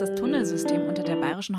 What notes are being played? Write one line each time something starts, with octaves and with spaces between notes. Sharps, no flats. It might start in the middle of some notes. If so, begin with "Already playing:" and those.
Already playing: G3
E3
D4
E3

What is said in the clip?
das Tunnelsystem unter der bayerischen